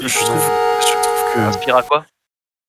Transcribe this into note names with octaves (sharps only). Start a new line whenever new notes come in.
G#4 A#4 F#5